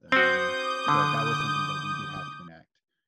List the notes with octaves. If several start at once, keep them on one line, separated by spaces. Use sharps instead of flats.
C4 F#4 D6 D#6 G6
D3